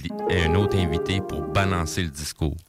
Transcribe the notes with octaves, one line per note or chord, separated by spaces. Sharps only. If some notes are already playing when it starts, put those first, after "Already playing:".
G#3
G#4
A#2 A#4
G4
G#3 G#4
A#2 G4
G#3 F4
G#4
D3 G4
G3 A#3 F4
D#3 G4
F4
G4
G#3
G#4
F4
D#3 G4